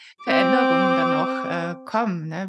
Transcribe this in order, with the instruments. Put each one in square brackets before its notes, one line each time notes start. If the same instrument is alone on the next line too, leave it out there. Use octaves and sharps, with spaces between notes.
[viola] C4 D6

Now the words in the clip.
Veränderungen dann auch äh, kommen, ne?